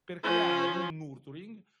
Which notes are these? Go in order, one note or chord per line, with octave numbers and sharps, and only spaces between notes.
F3 C#4